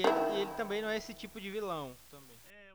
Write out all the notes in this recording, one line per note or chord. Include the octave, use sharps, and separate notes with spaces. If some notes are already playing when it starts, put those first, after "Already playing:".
D#3 E4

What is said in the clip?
ele, ele também não é esse tipo de vilão também. É,